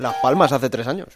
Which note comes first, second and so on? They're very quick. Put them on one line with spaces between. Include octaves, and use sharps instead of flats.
A#4 G#5 G5